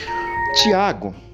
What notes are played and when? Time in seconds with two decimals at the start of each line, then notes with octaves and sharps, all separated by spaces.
0.07 F4 A#5 A#6
0.27 C#7
0.34 A#5 A#6
0.46 G#4 C#5
0.58 G#5 G#6